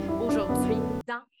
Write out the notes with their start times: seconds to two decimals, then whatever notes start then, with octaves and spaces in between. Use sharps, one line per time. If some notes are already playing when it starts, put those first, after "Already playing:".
Already playing: F#2 E3 G3 D4
0.08 E4
0.29 D4
0.49 F#2 D3 F#3 B3
0.69 A3